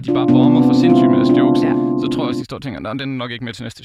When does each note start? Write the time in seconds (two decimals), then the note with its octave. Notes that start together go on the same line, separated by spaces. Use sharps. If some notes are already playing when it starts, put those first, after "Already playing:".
Already playing: C3 F3 G#3
0.08 D4 F4
0.28 C3 F3 G#3 B3 D4
0.43 B3
0.59 C4
0.74 C4
0.83 F4
0.89 D3 G#3 C4 E4
1.29 D4 F4